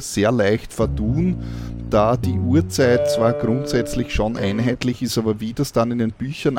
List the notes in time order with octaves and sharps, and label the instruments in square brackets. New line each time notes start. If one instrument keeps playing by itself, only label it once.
[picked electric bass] C#2
A#1
F#2
[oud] D3
C3 B3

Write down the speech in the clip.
sehr leicht vertun da die Uhrzeit zwar grundsätzlich schon einheitlich ist, aber wie das dann in den Büchern